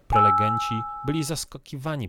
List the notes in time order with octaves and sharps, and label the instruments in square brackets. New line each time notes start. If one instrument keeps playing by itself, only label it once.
[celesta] G#5 E6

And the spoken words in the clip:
prelegenci byli zaskakiwani